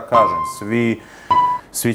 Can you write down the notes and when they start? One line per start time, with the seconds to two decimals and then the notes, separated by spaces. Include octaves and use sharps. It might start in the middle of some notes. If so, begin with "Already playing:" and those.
0.14 C6
1.31 B5